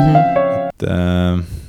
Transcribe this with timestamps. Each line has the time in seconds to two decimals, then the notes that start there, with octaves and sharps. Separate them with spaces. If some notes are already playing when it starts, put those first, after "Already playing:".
Already playing: C#3 F3 C4 E5 G5
0.15 F5
0.36 C#5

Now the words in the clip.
-hmm. et äh,